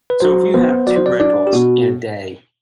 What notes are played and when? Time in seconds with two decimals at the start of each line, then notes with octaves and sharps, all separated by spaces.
0.10 B4
0.20 F#3 C5
0.54 B3 C5
0.86 F#3 D5
0.96 C5
1.06 D5
1.19 D4 D5
1.47 G4
1.52 B2 F#4